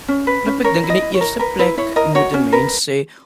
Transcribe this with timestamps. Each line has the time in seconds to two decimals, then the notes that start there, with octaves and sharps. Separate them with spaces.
0.08 C#4
0.27 B4
0.46 C#4
0.64 A#4 C#5
0.83 E4
0.90 D#5
1.02 E4
1.14 C#5
1.21 A#4
1.39 A#4 B4
1.59 E4 B4
1.78 E4 C#5
1.96 A#4 D#5
2.15 F#4 C#5
2.34 C#4
2.53 A#4 B4